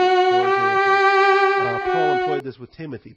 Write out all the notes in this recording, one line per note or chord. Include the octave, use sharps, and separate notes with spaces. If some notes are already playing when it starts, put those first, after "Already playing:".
Already playing: F#4
G4
F#4